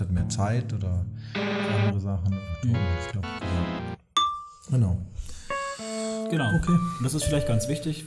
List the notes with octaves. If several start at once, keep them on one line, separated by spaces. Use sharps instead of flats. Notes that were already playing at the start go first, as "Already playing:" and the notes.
A2 D3
G3 G#3
D5
F4 G#4 B4 C#5
A3 B3 F#5 C#6 E6 F6
F3 G#3 B3 C4 D#4 E4
F2 A#2 G3
D6
C#5
A3
G6
D6
D5